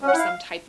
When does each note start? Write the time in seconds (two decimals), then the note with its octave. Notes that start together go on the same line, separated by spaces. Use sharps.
0.02 C#4
0.08 F#5
0.13 E4
0.19 F5